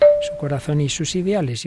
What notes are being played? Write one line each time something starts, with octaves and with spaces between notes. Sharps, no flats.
D5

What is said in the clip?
su corazón y sus ideales.